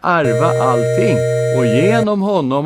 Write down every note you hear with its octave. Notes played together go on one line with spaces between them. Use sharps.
B2 A#4 D#5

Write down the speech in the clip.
ärva allting och genom honom